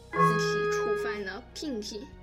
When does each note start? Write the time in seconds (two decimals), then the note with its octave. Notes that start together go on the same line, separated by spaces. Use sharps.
0.13 E3 E4 G#4 G#5